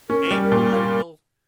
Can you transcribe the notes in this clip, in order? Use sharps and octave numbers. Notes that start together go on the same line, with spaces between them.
C#4 A#4
G3
A#2
A#3